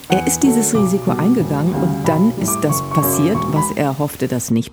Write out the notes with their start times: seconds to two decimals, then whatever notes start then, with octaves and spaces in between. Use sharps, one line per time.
0.10 E2 F#5
0.42 D3 F#3 A3
0.75 B1 D6
1.07 B2 G3
1.40 E1
1.72 D2 C#3 G3
2.04 B1 B5
2.37 A2 G3
2.48 D6
2.69 F#1 C#6
2.91 C#6
3.02 F#2 C#3
3.13 D6
3.35 E1 C#6
3.56 B5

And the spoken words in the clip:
Er ist dieses Risiko eingegangen und dann ist das passiert, was er hoffte, dass nicht